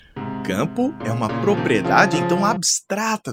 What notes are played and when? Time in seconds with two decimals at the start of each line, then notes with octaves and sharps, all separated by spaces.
0.16 G#2 C3
1.00 A#2 C#3
1.29 A#2 C#3
1.48 F3
1.57 C3 D#3
1.84 C#3 F3
2.13 C#3 F3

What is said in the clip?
Campo é uma propriedade então abstrata